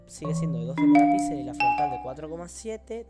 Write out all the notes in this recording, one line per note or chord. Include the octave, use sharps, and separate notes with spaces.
E3
D4
F5
G#5
F#5